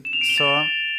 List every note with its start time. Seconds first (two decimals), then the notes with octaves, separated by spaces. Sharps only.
0.05 E7
0.13 F7
0.21 D7
0.29 G7
0.38 A6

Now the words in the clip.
så